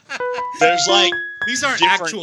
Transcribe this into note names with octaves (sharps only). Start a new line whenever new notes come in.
B4
B5
F5
F4
G#6
G#6
A#5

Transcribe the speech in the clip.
there's like These aren't different actual.